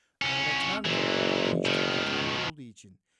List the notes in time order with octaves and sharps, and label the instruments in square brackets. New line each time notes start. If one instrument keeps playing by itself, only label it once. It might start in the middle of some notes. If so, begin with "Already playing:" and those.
[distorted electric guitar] C2 C#4
[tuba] F#1 [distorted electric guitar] A#2 E3
[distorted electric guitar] B2 D#3
[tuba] C#2